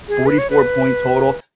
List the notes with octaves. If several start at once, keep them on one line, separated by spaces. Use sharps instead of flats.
G#4
B4
C#5
B4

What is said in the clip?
44 point total.